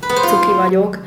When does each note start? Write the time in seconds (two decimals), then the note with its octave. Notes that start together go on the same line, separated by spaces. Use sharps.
0.03 B4
0.09 B3
0.16 C5
0.23 F4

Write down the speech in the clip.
cuki vagyok,